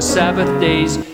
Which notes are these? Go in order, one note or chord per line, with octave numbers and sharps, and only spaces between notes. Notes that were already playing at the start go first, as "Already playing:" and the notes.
Already playing: E1 B3
C#4
F#3
C#4
C#3
D2